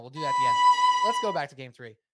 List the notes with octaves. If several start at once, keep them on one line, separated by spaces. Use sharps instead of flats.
B5